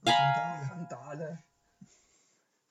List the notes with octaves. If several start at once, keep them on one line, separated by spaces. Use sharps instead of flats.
F5 G#5 A#5 B5